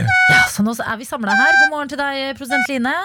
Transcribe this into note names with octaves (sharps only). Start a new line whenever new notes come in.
G5
F#5
A5
G5
F#5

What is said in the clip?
Ja, Så nå er vi samla her. God morgen til deg, produsent Line.